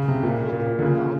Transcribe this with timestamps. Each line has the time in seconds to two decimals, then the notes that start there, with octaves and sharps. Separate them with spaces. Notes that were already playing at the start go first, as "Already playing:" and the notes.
Already playing: C#3
0.08 C3
0.23 A#2
0.53 A#2
0.79 D3
0.82 C#3